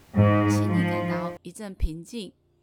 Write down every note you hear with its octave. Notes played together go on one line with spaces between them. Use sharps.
G#2
F3